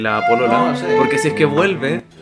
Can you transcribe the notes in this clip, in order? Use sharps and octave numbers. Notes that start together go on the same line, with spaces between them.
F5
B3
A4
G#2
A#2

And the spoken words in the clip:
la polola. No, sí. Porque si es que vuelve,